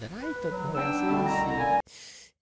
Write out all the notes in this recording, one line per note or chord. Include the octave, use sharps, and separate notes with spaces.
B4
F#3
B3 D4 D#4 G5 E6
B2 D3 G3 A3 C4
C2 B2 D3 E4 A#5
A#3 C#4 A#4 D5 G#5